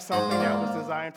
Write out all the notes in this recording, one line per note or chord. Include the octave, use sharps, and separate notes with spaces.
G#2 C5 D#5
D5 F5
A#3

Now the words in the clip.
something that was designed